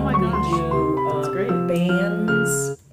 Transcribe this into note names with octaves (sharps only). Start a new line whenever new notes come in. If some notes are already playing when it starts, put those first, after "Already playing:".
Already playing: D2
C#6
D2 C6
C#6
C3 C6
B5
C3
E6
F3 E6
F3 F6
C#3 F6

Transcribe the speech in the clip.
Oh my gosh. We do That's uh, great. bands.